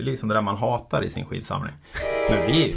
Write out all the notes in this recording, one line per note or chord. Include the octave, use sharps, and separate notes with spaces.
E4 G4 G#4 A#4 D5 D#5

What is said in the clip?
är liksom det där man hatar i sin skivsamling. Men vi,